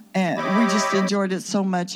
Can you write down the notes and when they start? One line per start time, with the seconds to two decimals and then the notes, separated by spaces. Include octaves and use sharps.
0.37 G4 C#5 D#5 E5 B5 D6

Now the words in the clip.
We just enjoyed it so much.